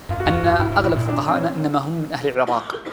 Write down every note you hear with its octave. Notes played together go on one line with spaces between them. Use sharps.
F#2 F4
F#4
F2 F4
F#4
F#2
F4
G2 E4
G#2
A2 E4
A#2
D4
C4
C#4